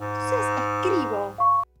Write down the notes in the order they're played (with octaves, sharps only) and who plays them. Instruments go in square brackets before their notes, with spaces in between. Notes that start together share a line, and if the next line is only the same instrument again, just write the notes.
[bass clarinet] G#2
[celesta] F5 C#6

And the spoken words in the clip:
Entonces escribo,